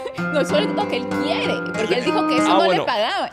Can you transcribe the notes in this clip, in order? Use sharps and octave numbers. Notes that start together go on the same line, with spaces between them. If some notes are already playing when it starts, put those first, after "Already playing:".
Already playing: C4
F3
G2
C4
G2
F3
G#3
D#4
G#3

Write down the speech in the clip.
no, el sueldo que él quiere, porque él dijo que eso ah, no le pagaba.